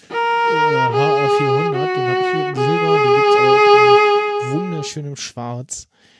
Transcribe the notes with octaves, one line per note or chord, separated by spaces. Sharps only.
A#4
G#4
F#4
G#4